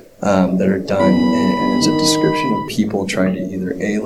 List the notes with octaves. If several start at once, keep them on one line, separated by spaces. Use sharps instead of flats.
E2 B5
G1
D#3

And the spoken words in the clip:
um, that are done, and, and, it's a description of people trying to either a